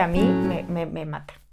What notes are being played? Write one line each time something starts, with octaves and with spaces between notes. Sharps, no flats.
A2 F#3 C#4